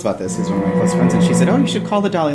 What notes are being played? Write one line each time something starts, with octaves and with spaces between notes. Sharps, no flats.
A#2 F3 F#3 A3 B4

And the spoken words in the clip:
about this, who's one of my close friends, and she said, "Oh, you should call the Dalai